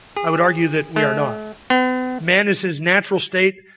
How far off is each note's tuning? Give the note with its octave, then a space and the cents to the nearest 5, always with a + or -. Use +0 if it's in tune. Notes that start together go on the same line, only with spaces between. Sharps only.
G#4 -35
A3 -45
B3 +45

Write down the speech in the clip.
I would argue that we are not. Man is his natural state,